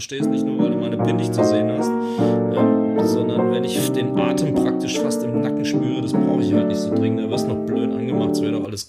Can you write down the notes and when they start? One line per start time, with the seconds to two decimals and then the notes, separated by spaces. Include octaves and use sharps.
0.20 D#3 A3 C4
0.59 D#3 F#3 A#3 D4
0.99 A#2 F#3 A#3 D#4
1.38 A3 D#4 F#4 C5 D#5
1.78 A#3 F#4 A#4
2.18 A#2 F#3 A#3 D4 A4
2.57 A3 C4 D#4 A4 C5
2.96 A2 F#3 A#3 D#4 A4
3.36 F#3 A#3 F#4 C5
3.75 C3 D#3 G3 D4
4.15 D3 F#3 C4 G4 D5
4.54 F#3 C4 D#4 F#4
4.94 A#3 D4 A4
5.34 D3 A3 D4 A4
5.73 C3 D#3 G3
6.13 D3 F#3 A3 C4 F#4
6.53 F#3 A3 D4
6.91 A2 A3 C4
7.32 D#3 A3 D#4 G4
7.71 A3 C4 G4
8.10 D3 F#3 A3 D4 G4